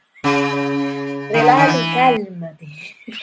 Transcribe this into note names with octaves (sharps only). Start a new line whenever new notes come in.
C#3
D#3
D3
D#3
E3